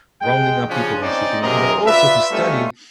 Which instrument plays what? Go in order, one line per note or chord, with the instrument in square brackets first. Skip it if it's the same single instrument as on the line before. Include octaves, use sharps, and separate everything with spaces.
[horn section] G#3 G5
C#3 F3 G3 C#4 D4
C4 C#4 D#4 C5 D5 D#5
F#2 C3 G#4 A#4 D#5 A#5
F4 B4 D5 E5
G3 A3 C#4 D#4 F4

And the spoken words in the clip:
rounding up people and shooting them, but also to study